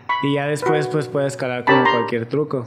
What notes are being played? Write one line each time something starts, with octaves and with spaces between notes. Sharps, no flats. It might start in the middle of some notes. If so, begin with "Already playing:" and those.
B5 C#6
F#4 B4
D4 G4 A#4 C#5 A5 B5
A#5 C6